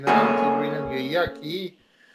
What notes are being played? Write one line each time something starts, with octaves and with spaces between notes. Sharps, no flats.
A3 A#3 C#4 F#4 G#4